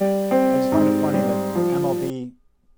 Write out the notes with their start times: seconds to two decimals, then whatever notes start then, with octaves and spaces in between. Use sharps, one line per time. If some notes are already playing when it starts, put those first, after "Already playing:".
Already playing: G3
0.31 C4
0.72 G#2
1.14 G3
1.55 F3